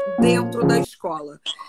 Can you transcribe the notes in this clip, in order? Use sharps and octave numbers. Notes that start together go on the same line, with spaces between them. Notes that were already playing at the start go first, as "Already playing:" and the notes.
Already playing: C#5
A#2 F3
C#3 F3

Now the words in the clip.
dentro da escola.